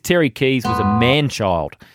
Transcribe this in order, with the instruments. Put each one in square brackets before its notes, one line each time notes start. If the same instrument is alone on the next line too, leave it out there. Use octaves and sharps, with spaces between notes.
[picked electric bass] F2 A2 G#3 [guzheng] B3 [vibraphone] C6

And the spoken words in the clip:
Terry Keys was a man child